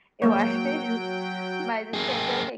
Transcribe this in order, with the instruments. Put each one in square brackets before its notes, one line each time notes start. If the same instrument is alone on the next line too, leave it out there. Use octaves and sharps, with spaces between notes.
[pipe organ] F#3 G5 [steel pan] G#3 A#3 C#5
[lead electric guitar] A#3 G#4